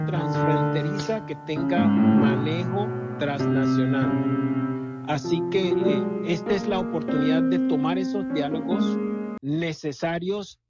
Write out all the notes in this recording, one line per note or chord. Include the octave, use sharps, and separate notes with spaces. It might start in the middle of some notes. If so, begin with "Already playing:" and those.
Already playing: D#3
D3
D3
C#3
G#2
A2
B2
C3
C#3
F3
F#3
F3
F#3
G3
G#3
A#3
C4
C#4
A#3
G#3